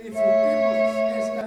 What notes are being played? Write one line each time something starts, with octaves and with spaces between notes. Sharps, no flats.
A3 C#5 E5